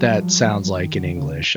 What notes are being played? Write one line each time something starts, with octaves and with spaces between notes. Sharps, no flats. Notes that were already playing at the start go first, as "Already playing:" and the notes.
Already playing: F#3 G3
F3
D#3
D3
C#3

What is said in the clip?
that sounds like in English.